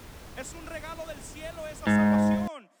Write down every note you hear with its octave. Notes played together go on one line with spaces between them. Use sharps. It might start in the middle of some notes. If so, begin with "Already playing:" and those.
G#2